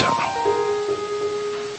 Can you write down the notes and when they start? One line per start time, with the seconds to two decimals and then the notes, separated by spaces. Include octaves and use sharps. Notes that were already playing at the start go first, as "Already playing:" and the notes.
Already playing: C6
0.08 A#5
0.24 G5
0.36 A#4
0.45 G#4
0.89 G#4
1.21 G#4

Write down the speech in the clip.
هذا